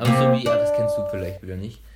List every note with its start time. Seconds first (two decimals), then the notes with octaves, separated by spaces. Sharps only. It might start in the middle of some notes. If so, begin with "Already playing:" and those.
0.05 C3 A#3
0.46 D4